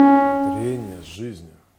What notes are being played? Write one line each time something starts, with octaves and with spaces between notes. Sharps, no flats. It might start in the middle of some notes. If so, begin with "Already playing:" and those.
Already playing: C#4